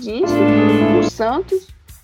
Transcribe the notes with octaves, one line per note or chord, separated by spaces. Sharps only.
A2 G#3 B3 D4 F4 A4
G#4
E4
F4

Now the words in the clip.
disso, o Santos,